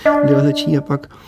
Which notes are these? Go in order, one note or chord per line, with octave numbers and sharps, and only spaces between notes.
D4 D#5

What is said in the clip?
dializační je pak